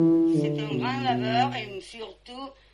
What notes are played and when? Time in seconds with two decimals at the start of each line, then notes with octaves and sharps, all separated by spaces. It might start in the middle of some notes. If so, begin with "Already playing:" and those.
Already playing: E3
0.36 D3
0.72 B2
1.09 B2